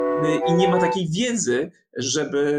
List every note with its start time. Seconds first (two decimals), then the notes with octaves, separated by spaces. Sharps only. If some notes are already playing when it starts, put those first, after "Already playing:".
Already playing: D4 F#4 B4 E5
0.40 F#4 B4 G5
0.57 G5
0.74 A5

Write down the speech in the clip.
y, i nie ma takiej wiedzy, żeby